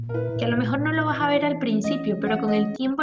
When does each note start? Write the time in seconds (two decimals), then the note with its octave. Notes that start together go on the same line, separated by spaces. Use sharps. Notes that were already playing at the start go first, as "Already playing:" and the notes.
Already playing: A#2
0.09 A#4
0.14 E4 B4
0.36 A#2
0.57 A#2
0.78 A#2
0.99 E4
1.21 E3
1.42 E3
1.64 C#4
1.84 E3 D#5
2.06 C#4
2.27 E3 F#5
2.48 C#4 D#5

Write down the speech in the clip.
que a lo mejor no lo vas a ver al principio, pero con el tiempo